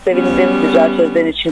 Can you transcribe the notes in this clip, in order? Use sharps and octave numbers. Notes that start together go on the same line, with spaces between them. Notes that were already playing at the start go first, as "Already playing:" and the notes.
G3 B3 C#4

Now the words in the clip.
sevindim. Güzel sözlerin için